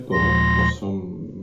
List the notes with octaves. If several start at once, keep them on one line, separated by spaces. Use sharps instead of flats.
D#2 A#2 F3 G#3 C6 A#6